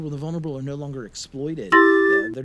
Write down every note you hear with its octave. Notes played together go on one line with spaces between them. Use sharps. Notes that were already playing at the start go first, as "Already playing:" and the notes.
E4 G4 C6 A6 A#6